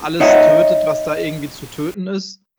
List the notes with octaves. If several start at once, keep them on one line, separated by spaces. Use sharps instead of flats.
D#4 C#5 D#5 E5 F#5